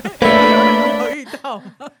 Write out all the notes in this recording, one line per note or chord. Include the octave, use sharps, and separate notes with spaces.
A3 A#3 D4 B4 C#5 E5 B5